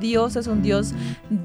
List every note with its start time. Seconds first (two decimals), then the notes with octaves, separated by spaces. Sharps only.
0.13 F2 D#3 G#3
0.52 C#2 C#3 F#3 C#4
0.92 C#3 F3 A#3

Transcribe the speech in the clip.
Dios es un Dios